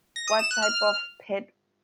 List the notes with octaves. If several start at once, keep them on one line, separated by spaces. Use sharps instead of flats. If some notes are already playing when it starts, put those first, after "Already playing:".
A#6
D#6
E7
F#6
F6